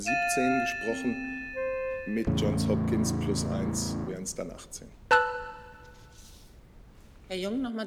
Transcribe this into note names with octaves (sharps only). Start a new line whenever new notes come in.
F5 A6 D#7 E7
C4
C5
E2 A2 C#3
B4 A5 E6 F#6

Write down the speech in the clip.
17 gesprochen. Mit Johns Hopkins plus 1 wären es dann 18. Herr Jung, nochmal